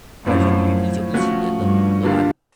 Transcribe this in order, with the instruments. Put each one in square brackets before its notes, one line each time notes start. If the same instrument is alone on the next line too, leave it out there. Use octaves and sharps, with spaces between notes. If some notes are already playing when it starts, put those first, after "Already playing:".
[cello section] F#2 [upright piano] A2 F3 A3 C4 E4
[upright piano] F3 A3 C#4 F#4
[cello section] G2
[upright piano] D3 G3 A#3 D4 F4